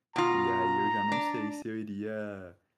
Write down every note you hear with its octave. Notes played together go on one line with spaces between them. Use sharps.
B2 F4 A#5
D4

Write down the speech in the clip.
E aí eu já não sei se eu iria.